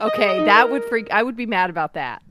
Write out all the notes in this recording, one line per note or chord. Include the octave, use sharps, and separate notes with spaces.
D#5
G#4
D#5
D#4
A#4